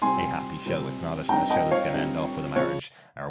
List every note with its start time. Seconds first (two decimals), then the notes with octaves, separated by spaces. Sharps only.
0.02 C3 G3 C4 G#5 C6
0.66 C3 G3 C4
1.29 G2 G3 C4 D#4 G5 A#5
1.50 D#5 G5
1.71 C#5 F5
1.93 G2 G3 C4 D#4
2.56 C#3 F3 C#5